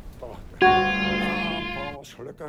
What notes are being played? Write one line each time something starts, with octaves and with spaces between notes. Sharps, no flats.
D2 G2 G3 F4 F#4 G#6